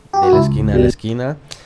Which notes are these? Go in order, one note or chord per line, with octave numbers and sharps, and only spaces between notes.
G4
F#4
C#2 E4
B2 G3